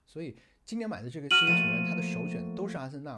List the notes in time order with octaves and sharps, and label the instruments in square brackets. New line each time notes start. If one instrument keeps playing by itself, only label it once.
[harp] F#4 [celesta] F6 D#7 F#7
[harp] F3 A3 A#3 [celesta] D#7